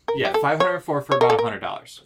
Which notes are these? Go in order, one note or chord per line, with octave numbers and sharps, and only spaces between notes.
A#4
G4
A4
C#5
C#5
A#4
A4
A#4